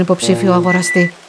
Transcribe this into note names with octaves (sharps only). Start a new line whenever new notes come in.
A#2
B6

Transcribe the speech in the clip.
υποψήφιο αγοραστή.